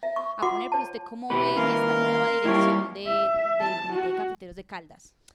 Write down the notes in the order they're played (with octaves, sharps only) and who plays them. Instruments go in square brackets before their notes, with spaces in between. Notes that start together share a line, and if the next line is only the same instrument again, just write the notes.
[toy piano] E5
C#6
F4 F#5 C6 D6
C#5 A5
[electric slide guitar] B2 B3 G4 [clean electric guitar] E4 B4
[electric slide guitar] D#3 A#3 C#4 [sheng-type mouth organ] A#4 F5 C6
[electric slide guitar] G3 A#3 F4 [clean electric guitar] E4 G4 C#5
[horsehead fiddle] E5
A5
F#4